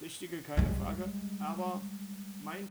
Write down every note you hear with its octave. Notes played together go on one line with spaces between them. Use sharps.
G3 G#3